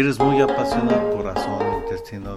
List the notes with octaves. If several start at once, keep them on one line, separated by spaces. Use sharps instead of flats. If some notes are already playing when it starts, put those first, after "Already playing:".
G#4
C#4
A#3
G#3
C#4
A#4